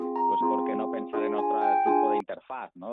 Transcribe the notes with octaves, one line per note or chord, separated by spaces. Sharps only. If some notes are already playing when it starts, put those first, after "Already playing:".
Already playing: C4 F4 G#4
A#5
C4 F4 G#4
D4 F4 G#4
G#5
G5
D4 F4 G#4 G#5